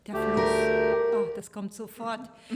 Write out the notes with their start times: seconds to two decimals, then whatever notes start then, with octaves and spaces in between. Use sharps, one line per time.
0.13 D2 A3 G4
0.37 A#4